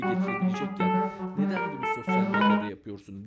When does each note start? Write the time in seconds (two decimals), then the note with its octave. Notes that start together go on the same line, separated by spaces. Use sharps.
0.02 G3 F#4
0.13 F#3
0.21 G3
0.28 G4
0.41 F#3
0.54 G#4
0.61 G3
0.80 F#3 A4
0.94 F#3
0.99 G3
1.19 F#3
1.38 G3
1.56 A#4
1.83 A4
2.07 F#3 A4
2.21 G3
2.34 G#3 A#4
2.41 B4
2.50 A#4